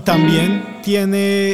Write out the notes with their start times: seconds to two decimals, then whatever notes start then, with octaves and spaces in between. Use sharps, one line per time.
0.08 F#3 B3 D#4
0.23 G3 G#3
0.39 A3 B3